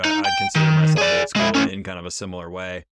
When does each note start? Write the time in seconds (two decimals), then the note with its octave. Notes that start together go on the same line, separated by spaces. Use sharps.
0.05 D#4
0.25 G5
0.56 D#3
0.98 G#4 D5
1.36 G#3 E4
1.55 A2 C#4